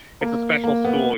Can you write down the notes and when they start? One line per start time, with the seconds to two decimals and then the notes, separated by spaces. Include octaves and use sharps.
0.21 A#3
0.64 A#3
0.85 B3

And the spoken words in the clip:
it's a special school.